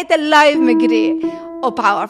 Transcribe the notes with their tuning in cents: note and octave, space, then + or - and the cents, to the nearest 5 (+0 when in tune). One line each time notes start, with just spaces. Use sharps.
E4 -30
E4 +20